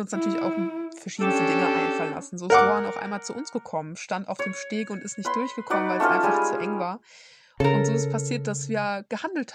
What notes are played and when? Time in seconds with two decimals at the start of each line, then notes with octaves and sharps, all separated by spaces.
0.14 E4
1.21 C#4 D4 G4 A4
2.50 A#4 F#5 D6
4.39 C#5
5.25 B4 B5 C6
5.70 D#4 F#4 B4 D5
6.00 A3 C#4 F4 A4
6.23 G3 G#3 G#5
7.60 C#3 A4 A#4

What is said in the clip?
uns natürlich auch verschiedenste Dinge einfallen lassen. So ist Rohan auch einmal zu uns gekommen, stand auf dem Steg und ist nicht durchgekommen, weil es einfach zu eng war. Und so ist es passiert, dass wir gehandelt